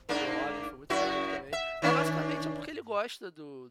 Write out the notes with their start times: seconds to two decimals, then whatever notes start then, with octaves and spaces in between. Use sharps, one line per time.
0.09 G#2 A#3 D4
0.90 F#2 E4 F#4
1.53 E5
1.82 D#3 C#4 D4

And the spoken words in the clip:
Do Robin, foi muito maneiro também. Mas basicamente é porque ele gosta do.